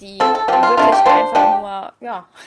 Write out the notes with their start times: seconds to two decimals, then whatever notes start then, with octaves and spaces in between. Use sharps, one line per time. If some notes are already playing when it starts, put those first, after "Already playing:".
0.20 F3 C4 A4
0.35 A4
0.48 F3 C4 G4
0.63 F4
0.77 C3 A3 D4 F4
0.92 G4
1.06 F3 D4 C5
1.35 F3 D4 G4